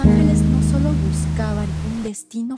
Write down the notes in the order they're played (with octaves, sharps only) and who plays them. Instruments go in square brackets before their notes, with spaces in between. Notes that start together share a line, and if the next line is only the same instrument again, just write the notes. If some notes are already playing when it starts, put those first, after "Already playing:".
[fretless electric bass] D#2 G#3 A#3